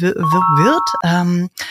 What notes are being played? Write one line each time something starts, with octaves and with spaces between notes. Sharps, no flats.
C#6
A#5
E6